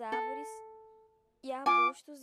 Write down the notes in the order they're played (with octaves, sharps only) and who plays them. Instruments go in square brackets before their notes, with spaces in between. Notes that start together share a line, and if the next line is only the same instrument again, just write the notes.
[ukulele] A4
[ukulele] F4 G#5 [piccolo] D6